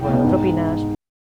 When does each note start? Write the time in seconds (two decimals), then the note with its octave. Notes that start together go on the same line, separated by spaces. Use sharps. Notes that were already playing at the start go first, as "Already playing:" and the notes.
Already playing: C2 G5
0.09 B2 B3
0.24 G#2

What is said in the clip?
gonadotropinas,